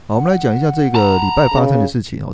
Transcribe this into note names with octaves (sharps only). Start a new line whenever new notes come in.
F#5
A5 A#5
C#3